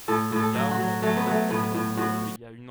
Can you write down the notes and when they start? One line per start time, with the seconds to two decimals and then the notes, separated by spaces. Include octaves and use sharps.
0.08 A2 A4
0.32 A2
0.39 A4
0.55 F#3
0.71 F#4
0.79 F#3
1.02 F#3 A3
1.17 B3
1.27 F#3 A3
1.50 A2 B3
1.75 A2
1.97 A2 F#4